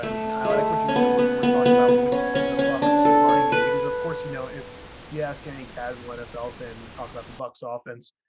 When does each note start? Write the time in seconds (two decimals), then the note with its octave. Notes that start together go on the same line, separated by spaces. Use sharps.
0.03 A3
0.45 G#3
0.50 A3
0.88 C#4
0.96 B3
1.19 B3
1.43 B3
1.66 B3
1.88 B3
2.12 C#4
2.35 C#4
2.59 C#4
2.82 D4
3.05 A4
3.29 C#5
3.52 B4